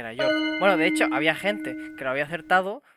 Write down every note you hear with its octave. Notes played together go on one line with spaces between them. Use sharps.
D#4 F#6 C7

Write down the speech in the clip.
era York. Bueno, de hecho, había gente que lo había acertado